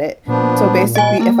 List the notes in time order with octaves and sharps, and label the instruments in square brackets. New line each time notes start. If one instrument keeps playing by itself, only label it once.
[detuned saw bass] A#2 [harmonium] F3 B3 D4
[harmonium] G3 [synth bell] D#5 G#5